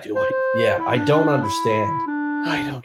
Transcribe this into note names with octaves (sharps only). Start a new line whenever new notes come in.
C5
C5
E4
D4
D4
E4
D4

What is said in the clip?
he doing? Yeah, I don't understand. I don't